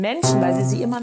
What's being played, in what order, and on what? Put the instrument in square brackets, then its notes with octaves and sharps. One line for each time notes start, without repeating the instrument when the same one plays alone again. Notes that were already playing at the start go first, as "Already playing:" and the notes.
[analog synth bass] C3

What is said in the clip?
Menschen, weil sie sie immer